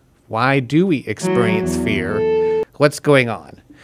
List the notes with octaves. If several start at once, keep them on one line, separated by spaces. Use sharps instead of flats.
E3 F#3
E2
A4